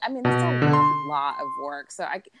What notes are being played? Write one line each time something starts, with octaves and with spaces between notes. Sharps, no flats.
B2
D3
C6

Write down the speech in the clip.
I mean, that's a lot of work. So I